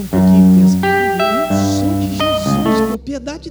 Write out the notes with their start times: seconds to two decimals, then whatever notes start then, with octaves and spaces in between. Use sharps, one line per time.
0.13 F#2
0.83 G4
1.20 E5
1.50 G2
2.20 D#5
2.46 C#2
2.66 A3